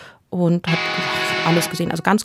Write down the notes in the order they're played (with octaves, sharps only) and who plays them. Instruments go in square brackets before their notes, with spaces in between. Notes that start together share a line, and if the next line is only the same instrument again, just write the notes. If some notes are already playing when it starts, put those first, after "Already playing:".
[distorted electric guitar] E3 G#3 [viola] F#4